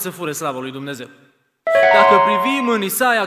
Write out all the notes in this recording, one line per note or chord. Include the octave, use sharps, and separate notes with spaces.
E5
C#5
F#5
A#5
C6